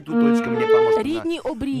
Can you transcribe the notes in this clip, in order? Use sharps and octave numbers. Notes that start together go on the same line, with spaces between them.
A#3
A4